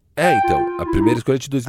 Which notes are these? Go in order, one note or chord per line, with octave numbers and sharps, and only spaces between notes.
G5
F4
F4
E4
D#4